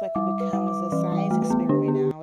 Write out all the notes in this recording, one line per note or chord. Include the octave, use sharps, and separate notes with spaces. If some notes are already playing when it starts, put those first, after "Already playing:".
Already playing: E5
G3 D6
B4
G3
D6
E3 B4
G3
G5
A3
A3 B4
B3
D3 D4 G4
B3
G4